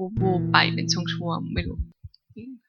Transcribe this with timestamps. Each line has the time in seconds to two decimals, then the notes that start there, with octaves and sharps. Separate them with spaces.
0.17 A#2 E3